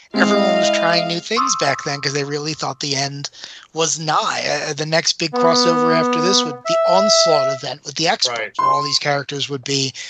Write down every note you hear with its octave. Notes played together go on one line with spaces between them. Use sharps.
G#3 C4 E4 D#5 F5
C6 C#6 D#6 E6
B3
E5
C6